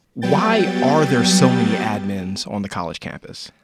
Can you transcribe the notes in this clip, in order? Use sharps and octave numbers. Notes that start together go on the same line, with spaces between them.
F#3 G3 B3 G5 G6 A6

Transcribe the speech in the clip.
Why are there so many admins on the college campus?